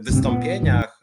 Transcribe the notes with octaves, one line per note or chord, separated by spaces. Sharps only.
D2 G2 C3
A#2 B3
A1 G2 D#3